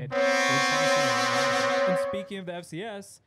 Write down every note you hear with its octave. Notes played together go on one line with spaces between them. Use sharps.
B3 C4 C#5